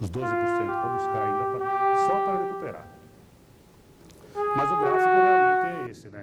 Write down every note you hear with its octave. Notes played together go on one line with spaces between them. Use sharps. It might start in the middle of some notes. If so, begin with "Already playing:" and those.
F4
G4
G4
G#4
F#4